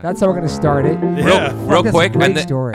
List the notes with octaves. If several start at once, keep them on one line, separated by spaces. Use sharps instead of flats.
A3
C#3
C#2
F#1
F3
F3
F#1
A1
A1
A2
A2
F3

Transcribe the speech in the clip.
That's how we're gonna start it. Yeah. real, Fuck, real that's a quick, great and then, story.